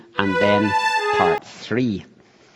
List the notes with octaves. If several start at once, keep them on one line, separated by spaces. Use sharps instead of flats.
B4
A5
G#4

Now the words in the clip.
and then part three.